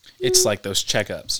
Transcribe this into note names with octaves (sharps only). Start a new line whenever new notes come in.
F#4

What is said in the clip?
It's like those checkups.